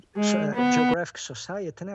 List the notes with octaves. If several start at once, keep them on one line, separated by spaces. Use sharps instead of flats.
G#3
B3